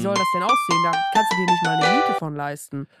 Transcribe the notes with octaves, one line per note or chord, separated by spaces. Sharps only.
C6
D6
C6
G5
A5
B5
A5
F#5
G4 B4 D5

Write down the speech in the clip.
soll das denn aussehen? Da kannst du dir nicht mal eine Miete von leisten.